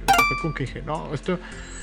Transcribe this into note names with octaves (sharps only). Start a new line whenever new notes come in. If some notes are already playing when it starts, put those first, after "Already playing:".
G5
F5
D6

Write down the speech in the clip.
O sea, fue como que dije, no, esto